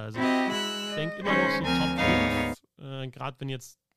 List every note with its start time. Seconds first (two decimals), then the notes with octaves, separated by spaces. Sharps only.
0.15 C4 E4 F#4 G4 D#5
0.51 G#3 E6 F#6
0.91 D#5
1.24 D#3 G#3 C#4 C5
1.62 D2 F3 C4 A#4 G#5 F6
1.97 D2 G#2 B3 D#4 C#5 F5